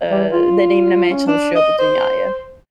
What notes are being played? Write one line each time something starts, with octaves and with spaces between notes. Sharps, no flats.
G3
F4
C#4
D4
D#5
C5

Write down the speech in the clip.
eee, deneyimlemeye çalışıyor bu dünyayı.